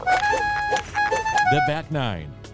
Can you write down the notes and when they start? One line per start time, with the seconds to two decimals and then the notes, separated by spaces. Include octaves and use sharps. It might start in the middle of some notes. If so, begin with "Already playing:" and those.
0.06 F#5
0.22 G#5
0.30 A5
0.39 G#5
0.96 G#5
1.11 A5
1.25 A5
1.35 G#5
1.46 F#5
1.56 F#5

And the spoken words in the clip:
The Back Nine